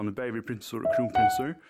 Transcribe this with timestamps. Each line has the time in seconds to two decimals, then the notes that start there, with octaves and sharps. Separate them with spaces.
0.85 E5
1.15 F#5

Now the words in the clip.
han är baby prinsor och kronprinsor